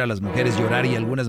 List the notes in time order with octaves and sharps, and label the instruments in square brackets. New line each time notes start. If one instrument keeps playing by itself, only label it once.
[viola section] D#3 E3 F#3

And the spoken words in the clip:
a las mujeres llorar y algunas